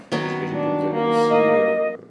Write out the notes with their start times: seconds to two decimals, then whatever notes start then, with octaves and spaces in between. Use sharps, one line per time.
0.12 D#3 F#3 B3
0.54 D4
0.94 A#3
1.30 D#5